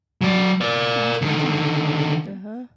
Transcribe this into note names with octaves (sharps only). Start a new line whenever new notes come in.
F#3 D5
A#4 D5
D3 D#3